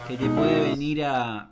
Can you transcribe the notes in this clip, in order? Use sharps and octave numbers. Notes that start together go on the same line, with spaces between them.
B2 G#3 D#4
E4
F#4